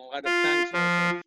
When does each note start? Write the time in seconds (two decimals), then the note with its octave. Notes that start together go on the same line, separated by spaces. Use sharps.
0.25 F4
0.73 F3